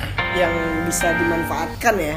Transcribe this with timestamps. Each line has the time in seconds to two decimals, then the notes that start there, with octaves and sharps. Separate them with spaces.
0.18 F3 G3 C4 F4 A#4
1.01 A#3 D4 G#4 A#4 G5